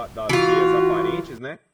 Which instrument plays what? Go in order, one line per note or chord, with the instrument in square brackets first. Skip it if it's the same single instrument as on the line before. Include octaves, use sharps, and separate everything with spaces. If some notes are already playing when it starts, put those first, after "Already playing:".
[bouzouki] E3 F4 [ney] F#4